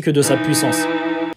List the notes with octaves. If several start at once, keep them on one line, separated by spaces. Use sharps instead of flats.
E3 D#4